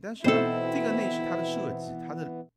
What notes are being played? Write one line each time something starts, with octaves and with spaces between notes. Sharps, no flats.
B2 E3 B3 C4 D#4 E4 A4 C5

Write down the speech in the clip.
但是呢，这个内饰它的设计、它的